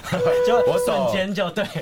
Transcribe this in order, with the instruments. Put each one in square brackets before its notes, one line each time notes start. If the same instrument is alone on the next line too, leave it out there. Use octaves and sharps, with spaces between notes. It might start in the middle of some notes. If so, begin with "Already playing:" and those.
[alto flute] B4